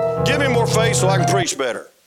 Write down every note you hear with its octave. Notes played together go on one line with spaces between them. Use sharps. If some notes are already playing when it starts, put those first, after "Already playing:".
Already playing: E1 A#4 E5 E6
E2 C3 G3
E1
E2 C3 G3
E1 F6
G6
F5 F6
C3